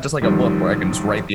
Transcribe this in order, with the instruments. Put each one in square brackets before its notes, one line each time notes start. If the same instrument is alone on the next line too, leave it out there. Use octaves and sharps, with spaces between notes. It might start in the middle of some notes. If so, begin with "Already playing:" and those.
[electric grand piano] A1 G2 C3 D#3 F3 G3